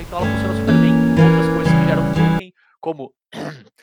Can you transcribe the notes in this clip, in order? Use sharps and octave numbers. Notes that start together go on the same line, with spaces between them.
G2 D3 A3 C#4
E3 A#3 C#4
E3 A#3 C#4
D2 C#3 E3 G3 C#4
D2 C#3 E3 G3 C#4